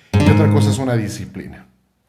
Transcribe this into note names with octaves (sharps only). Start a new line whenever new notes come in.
G#2
D3
G#2